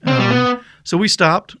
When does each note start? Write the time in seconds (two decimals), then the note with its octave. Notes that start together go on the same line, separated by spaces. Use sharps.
0.07 C4
0.19 G3
0.31 B3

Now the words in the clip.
Um, so we stopped.